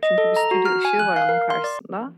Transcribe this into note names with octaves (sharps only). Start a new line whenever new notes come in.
D#5
A4
A#5
F#4
F6
G#5
F#6
F5
A#4
C6
D5